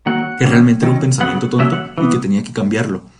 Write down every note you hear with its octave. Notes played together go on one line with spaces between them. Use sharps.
D#3 F#3 A#3 F#5
D#3 A#3 C#4
D#3 F#3 C#4
C#3 F#3 B3 F#5
F#3 A#3 C#4 E5
F#5
E3 B3